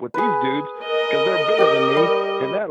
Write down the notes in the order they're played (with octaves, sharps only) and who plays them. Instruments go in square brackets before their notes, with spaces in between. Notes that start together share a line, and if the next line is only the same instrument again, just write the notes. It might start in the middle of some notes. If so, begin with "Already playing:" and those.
[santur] G#4 B4
[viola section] A#4 D#5
[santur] G4 G5 D6
G3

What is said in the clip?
with these dudes because they're bigger than me, and that